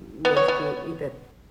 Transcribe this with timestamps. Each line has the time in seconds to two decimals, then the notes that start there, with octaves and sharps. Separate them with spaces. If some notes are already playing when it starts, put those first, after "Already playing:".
0.25 B3
0.37 C#5
0.48 B3